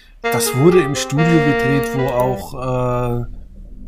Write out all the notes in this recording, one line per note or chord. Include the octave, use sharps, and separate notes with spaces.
A#3
G#4
G4
C4
A#3
B4
G3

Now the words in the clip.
das wurde im Studio gedreht, wo auch äh,